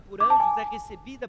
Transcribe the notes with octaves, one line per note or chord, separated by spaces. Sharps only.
D6
A5
G#5